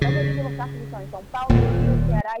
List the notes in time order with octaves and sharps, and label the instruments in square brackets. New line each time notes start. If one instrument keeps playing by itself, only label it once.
[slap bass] C#3
[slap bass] D#1 [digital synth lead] A#2